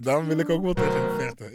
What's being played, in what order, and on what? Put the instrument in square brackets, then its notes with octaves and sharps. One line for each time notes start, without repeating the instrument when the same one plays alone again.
[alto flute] D4
[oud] B2 D#3 A3 [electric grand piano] F#3 [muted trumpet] A#4 [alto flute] C5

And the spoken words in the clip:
dan wil ik ook wel tegen hem vechten.